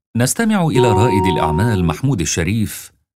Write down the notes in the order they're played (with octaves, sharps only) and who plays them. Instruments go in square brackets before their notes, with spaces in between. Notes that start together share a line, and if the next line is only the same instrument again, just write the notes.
[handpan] F#4 [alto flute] A#5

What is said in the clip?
نستمع إلى رائد الأعمال محمود الشريف